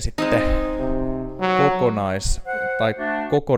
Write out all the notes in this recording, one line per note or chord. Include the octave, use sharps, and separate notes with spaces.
G#3 C4 D#4
C3
F#3
C5 F#5
A3 D4 F#4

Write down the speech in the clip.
sitten kokonais- tai koko